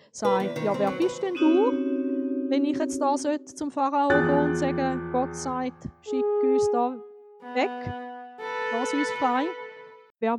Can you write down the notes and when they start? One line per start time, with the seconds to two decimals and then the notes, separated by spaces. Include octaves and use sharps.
0.25 B4
0.40 E2
0.56 D#3
0.74 C4
0.87 F#3
1.02 B4
1.35 C4 C#4 D#4 F#4 G4 C#5
4.10 E2 F3 G#4 G5 F#6 A6
6.07 G#4
7.42 B3
8.40 A4 B4